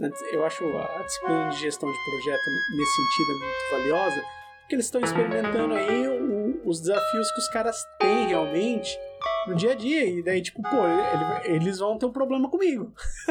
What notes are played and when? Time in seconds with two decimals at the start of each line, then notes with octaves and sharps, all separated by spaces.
0.12 C#5
1.22 F#4 F5 C6
1.86 C6
2.31 G#6
2.82 C#6
3.43 C5
3.93 G#5
5.03 E3
5.15 F3
5.31 C#5
5.44 G#3
5.59 D#3
5.75 E5
5.88 G4
6.94 D#5 E6
8.00 F#4 G#4 G5 G#5
8.33 C#5
9.22 E5 C#6 D6
10.64 G#4 F#5